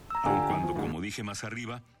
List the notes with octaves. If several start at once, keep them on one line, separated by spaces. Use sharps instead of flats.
A#5 E6
D3 F4 G4 G#5
D#3
F3
D2 G#2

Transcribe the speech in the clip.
Aun cuando, como dije más arriba,